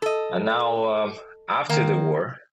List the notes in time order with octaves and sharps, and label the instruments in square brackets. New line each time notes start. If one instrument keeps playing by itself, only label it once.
[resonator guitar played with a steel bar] A4 D#5
[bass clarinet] D#3 [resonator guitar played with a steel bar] A#3